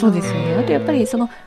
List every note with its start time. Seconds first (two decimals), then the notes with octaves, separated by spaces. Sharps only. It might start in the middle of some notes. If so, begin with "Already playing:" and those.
0.24 A#2 B4
0.38 B4
0.49 A#4
0.60 A2
0.73 B4
0.97 C5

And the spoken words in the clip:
そうですよね。。あとやっぱりその